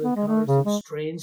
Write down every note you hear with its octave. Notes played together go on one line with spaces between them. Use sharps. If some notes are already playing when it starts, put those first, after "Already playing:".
B3
G#3
A3
C#3
G#3